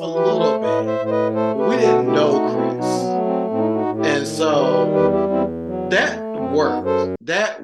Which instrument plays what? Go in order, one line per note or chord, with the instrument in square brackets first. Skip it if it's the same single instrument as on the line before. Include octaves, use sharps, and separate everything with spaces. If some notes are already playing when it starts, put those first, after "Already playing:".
Already playing: [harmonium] E3
G4 B4
A3
A4 C5
A2 B4 D#5
C5 E5
A2
C5
B4 D#5
A3 A4 C5
G4 B4
B2
F#4 A4
A3 E4 G4
D#4 F#4
B2
C4 E4
F#3 D#4 F#4
C4
B3
A3
C4
A2 C4
D#4
E4
D#4 F#4
A2
E4 G4
D#3
G3 G4 B4
E2 G4 B4
E4 G4
E2 C4 E4
F#3
A3
F#2 C4
B3 D#4
F#2
A4 C5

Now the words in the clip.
a little bit, but we didn't know Chris, and so that worked. That